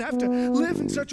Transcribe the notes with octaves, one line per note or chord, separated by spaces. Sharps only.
B3
G1